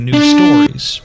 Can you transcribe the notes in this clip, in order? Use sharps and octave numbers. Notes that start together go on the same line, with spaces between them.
D4